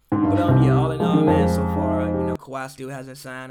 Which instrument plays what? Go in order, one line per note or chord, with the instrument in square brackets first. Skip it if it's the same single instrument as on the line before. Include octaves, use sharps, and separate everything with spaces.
[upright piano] G#2
[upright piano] G2 [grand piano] D#4
[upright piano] C2 C3
[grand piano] G4
[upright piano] F3 [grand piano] G#3
[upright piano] D#3
F2 F3
[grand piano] G#3
D#4
G4